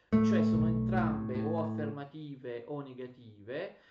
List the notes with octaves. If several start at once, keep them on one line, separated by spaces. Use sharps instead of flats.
A2 A3
B1
A2
A2